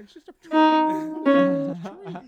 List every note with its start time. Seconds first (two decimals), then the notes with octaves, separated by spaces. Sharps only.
0.52 D#4
1.26 C#4